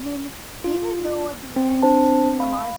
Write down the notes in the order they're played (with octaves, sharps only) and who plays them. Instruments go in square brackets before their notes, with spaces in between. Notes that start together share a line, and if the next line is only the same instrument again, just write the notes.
[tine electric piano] F4
C4
[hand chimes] D4 C5 A5
F5 B5